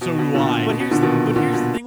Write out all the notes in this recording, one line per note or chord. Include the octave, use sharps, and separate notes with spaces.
B2
B2
A#2 D3
B2
B2
A#2 D3
B2 D#3
A#2 D3
B2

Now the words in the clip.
So do I. but here's the but here's the thing